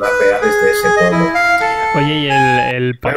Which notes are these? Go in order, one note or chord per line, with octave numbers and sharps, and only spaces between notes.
B4
G#4
G#4
D#5
E4
F5
A4
G#5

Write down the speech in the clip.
las reales de ese pueblo. Oye, y el,